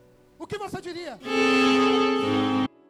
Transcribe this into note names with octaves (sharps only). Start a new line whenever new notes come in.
C4 G#4 A4
G#2 C4 D#4